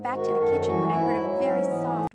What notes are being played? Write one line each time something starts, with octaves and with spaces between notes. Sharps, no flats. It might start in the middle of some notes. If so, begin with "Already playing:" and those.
Already playing: G#2
D#3 F#4
F#2 A4
E3 F#4
G#2 E4
F#3
G#2 C#4
E3 B3
A3